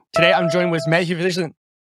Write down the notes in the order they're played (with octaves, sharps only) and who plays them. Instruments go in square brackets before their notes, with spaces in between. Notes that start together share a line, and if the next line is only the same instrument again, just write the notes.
[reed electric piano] E5